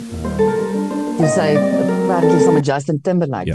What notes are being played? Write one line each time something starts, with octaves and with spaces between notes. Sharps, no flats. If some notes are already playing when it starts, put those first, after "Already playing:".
Already playing: A#3
A#2
G3 C5
A4
A#3
A#4
G3
D4
D4 C5
A#3
F#5
A2 D#5
G3
C4 D5
F#3
C4 A#4
C4
C4 A4
A#4
F#3 A4